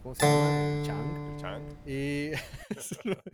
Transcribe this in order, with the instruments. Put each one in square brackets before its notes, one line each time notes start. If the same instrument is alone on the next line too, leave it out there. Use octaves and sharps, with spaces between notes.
[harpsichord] D3 A5